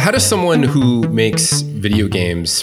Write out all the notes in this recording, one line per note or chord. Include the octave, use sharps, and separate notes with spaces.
G2
B3
D3
A#2
E3
E3
D3
F#2
G#2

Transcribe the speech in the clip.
how does someone who makes video games